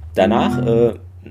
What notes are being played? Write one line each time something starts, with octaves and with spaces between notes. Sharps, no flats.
G#3 F4
B3 F#5
C3 F6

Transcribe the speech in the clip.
Danach, äh,